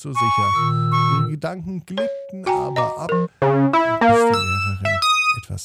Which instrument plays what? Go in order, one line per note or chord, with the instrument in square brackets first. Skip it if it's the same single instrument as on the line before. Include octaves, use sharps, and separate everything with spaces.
[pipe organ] G#5 [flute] C#6
[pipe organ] A#2 D#3 E6
[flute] C#6
[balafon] C#5
F#4 G5 G#5 A#5
D#5 A#5 D6
F3 A#4
[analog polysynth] C#3
E4
A#3
E6
E5
D#6